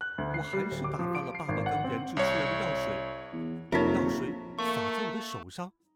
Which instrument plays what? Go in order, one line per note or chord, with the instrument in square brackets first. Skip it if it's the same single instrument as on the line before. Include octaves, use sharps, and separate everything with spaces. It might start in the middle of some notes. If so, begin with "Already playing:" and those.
[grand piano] F#6
D2
C7
G3
D1
D6
F3
D7
C7
G#1
F#5
C4
[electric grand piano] C2 C#5
[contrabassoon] E2
[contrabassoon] A#1 [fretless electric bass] F2 C3 [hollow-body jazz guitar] F#3 A#4 [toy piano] D#4 F4 E5
[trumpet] A3 [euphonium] A#3 [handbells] C#6